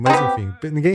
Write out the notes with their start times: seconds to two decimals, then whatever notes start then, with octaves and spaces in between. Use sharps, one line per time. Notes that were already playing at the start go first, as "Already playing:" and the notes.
0.06 C4
0.10 D#4
0.13 B3
0.17 G4